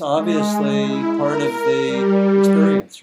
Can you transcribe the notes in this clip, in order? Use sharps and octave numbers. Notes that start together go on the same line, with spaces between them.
G#3
E4
A#4
G3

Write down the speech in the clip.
obviously part of the experience,